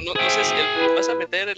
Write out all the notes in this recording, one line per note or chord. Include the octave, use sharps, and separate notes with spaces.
G#4 C5 E5 G5
E4 B4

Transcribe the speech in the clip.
no, no sé, si el- ¿vas a meter